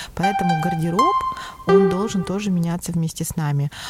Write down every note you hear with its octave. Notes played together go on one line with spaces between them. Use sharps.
G5
G5
C6
G4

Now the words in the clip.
Поэтому гардероб, он должен тоже меняться вместе с нами.